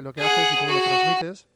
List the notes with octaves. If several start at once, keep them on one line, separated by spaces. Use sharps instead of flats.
G#4 F#5
F#4